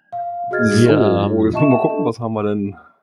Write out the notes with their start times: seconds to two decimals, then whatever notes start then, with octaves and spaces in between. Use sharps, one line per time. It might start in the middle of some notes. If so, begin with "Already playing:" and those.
0.13 F5
0.51 F#4 G#4 D#5 F6 G#6 A6
0.74 E4 F4
1.53 D#5 E5 A5 C#6 E7
1.89 D4 A4